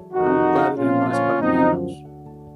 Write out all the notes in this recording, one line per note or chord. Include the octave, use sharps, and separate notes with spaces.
F2 C3 D#3 D#4 F#4
A#2 F3 C#4 F4
C#4 F4
F#2 F3 C4 D#4